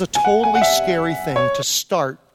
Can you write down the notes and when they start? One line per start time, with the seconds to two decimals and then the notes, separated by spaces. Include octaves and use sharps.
0.15 G#5
0.24 F#5
0.43 G#5
0.55 F#5
0.61 E5
1.36 C#5